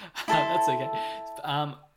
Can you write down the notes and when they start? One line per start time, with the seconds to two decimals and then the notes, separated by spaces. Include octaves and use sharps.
0.28 E4 A4 A5 C6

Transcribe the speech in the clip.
Oh, that's okay. Um,